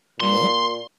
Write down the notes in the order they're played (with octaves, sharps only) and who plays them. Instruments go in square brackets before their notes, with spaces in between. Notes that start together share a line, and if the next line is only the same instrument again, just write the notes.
[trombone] A#2 [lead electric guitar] C6